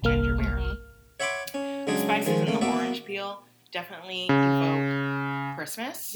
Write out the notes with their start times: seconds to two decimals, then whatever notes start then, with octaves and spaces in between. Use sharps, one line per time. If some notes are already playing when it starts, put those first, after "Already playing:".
0.02 G1 C2 A#3 F6
1.20 C#5 E5 F#5 B5 C6 D6
1.54 C#4
1.87 C#3 F#3 G#3 D4 G#4
2.26 D#3 F3 G#3
2.47 C#2 A3 A#3
2.61 A#3 B3 F#4 D5 E5
4.29 C#3